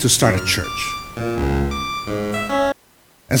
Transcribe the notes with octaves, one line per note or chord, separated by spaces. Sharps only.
F#2
F6
D6
A#2
C#2
D6
G#2
E5
C#4